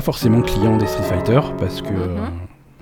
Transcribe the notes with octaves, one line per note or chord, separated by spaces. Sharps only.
E2 B2 F#3
C#5
A4
D#5
F#2 C#3 F3 E5
E3 A3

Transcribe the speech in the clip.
forcément client des Street Fighter parce que, mhm.